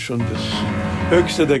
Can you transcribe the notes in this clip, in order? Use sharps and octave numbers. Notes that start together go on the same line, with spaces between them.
F#2
A1 A2
G#1 G#2
F#2
E2
F#2
F#2
G#1 G#2